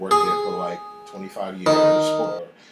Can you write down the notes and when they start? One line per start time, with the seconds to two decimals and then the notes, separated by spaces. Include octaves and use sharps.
0.11 G#4
1.66 D#3